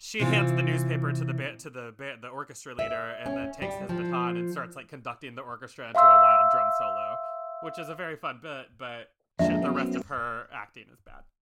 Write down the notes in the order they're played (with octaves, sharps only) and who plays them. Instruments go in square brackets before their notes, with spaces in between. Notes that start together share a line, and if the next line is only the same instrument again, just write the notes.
[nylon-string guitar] C3 E3 F4
E5
C#4
G3
F3
[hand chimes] E5 F5 C6 E6
[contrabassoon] A#1 [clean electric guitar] F2 F3 G#3 [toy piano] E5
[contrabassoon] F#2 [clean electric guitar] B3 C4